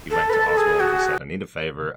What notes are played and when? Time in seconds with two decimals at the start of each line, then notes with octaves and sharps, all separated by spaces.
0.10 A4
0.30 B4
0.34 A4
0.57 G#4
0.80 F#4